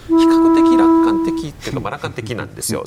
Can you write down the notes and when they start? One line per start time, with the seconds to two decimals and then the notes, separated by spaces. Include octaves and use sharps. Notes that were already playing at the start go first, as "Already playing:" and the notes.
0.09 E4